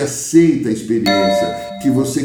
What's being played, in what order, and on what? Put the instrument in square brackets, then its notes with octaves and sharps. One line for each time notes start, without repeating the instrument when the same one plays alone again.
[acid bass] G3 [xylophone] D5 F5